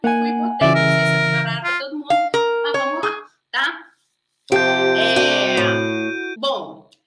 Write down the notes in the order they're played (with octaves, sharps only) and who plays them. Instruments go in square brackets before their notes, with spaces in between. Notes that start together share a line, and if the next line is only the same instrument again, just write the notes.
[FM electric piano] A#3 [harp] F#5 G#5
[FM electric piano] C#3 E3 [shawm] D5 [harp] E5
[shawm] A#4
F4
[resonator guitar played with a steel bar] F5
A#4
C#5
G#4
[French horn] C3 [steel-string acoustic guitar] F3 [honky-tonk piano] G4 [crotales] G6 D7
[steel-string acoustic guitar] D4 [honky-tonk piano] F#4 [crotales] G6 D#7
[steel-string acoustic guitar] A2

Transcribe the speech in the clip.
e fui e botei. Não sei se é melhor para todo mundo, mas vamos lá, tá? É, bom,